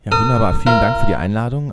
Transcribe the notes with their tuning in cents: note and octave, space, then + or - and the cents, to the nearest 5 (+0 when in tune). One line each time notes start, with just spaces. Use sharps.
A#4 -45 D#6 +0
F4 -45 A#4 +0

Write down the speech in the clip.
Ja, wunderbar. Vielen Dank für die Einladung.